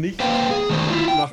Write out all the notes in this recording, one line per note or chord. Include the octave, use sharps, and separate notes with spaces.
A#3 B4 C5 F5 G5
G#4
D#3 A3 C5
E4 F4
G5